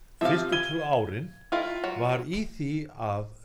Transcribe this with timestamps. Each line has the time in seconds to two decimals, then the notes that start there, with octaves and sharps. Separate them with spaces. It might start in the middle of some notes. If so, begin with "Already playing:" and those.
0.21 C3 F3 E5 F5
0.52 G#6 D#7 G7
1.52 D#3 E4 F4 F5
1.84 F#3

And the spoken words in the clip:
fyrstu tvö árin var í því að